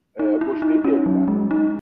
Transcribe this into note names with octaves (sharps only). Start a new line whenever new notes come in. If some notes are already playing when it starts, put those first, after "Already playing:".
D#4
E4
D#4
C#4
F#3
G#3
D#4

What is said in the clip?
É, eu gostei dele, cara.